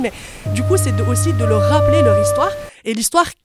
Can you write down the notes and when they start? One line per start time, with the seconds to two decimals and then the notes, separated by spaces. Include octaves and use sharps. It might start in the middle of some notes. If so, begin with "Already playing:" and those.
0.46 G2 D#5
1.41 D5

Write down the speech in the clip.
Mais du coup, c'est aussi de leur rappeler leur histoire et l'histoire